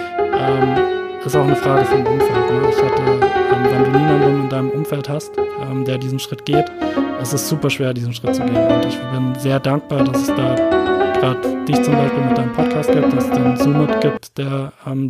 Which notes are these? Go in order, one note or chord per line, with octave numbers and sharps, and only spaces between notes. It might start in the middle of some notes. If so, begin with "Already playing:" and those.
Already playing: F4
G#4
G4
G#4
G4
F#4
F#4
F4
F#4
G4
G#4
A4
G#4
F#4
A4
A4
G#4
A4
G#4
G4
F#4
G4
G#4
G#4
G4
F#4
G#4
G#4
F4
D#4
C#4
C4
B3
E4
D4
C#4
C#4
D4
E4
E4
F#4
F#4
G4
F#4
C4
B3
A#3
A#3
B3
C4
C#4
C4
B3
B3
C#4
B3
A3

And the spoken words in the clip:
Ähm, ist auch eine Frage vom Umfeld. Ne? Ich hatte, ähm, wenn du niemanden in deinem Umfeld hast, ähm, der diesen Schritt geht, ist es super schwer, diesen Schritt zu gehen. Und ich bin sehr dankbar, dass es da gerade dich zum Beispiel mit deinem Podcast gibt, dass es den Zoomit gibt, der ähm,